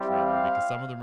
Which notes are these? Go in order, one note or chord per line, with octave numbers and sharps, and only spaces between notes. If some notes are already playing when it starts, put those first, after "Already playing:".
Already playing: G3 C4 E4 G4
F5